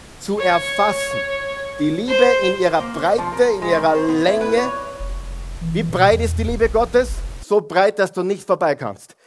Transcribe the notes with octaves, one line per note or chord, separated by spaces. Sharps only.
C#5
C5
A#3
C5
F3
A#4
G#3
D#3
C5
B3
E4
B4
C#5
F1
E3
B2
E2
D1
A#1
F1